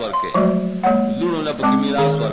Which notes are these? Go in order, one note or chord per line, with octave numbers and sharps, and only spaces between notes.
C6
F3 F#3 G#3 A3 F#4 D5
G#3 A#3 C#5 F#5
G#3 C4 A5 D6
D#3 G#4